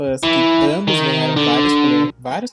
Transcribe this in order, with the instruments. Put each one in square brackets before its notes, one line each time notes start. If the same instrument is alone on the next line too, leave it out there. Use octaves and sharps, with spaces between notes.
[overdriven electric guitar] E3
D#3
D3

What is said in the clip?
Us, que ambos ganharam vários, vários